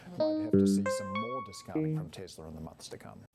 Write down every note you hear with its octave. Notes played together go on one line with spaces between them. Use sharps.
D#4
G2
C5
C#6
D#3